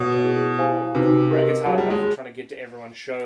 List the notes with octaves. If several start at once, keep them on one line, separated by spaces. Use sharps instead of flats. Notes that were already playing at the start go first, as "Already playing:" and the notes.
Already playing: B2 C#5
E4 G#4 C#5
E4 G4 C5 F5 G#5
C3 D#4 F#4 B4
G4 A#4 D#5
F#3 F4 G#4 C#5 F#5 A5
G3
G#3